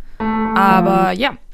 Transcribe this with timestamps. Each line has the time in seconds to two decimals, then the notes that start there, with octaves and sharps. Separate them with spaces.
0.20 A3
0.45 A3
0.70 F3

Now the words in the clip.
Aber ja,